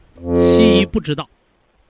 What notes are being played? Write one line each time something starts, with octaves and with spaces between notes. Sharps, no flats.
F2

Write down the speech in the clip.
西医不知道，